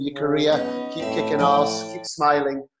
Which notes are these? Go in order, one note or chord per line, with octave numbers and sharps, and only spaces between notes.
C#3
B3 C#4 D#4
A2 C4 E5
F3 D5 G5